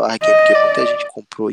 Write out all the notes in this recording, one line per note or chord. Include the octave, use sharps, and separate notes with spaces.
D#5
D5